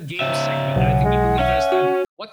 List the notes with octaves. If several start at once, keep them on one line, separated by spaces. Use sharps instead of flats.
C#3 E5
B1 F#5
G#3
C#4 E5
F#4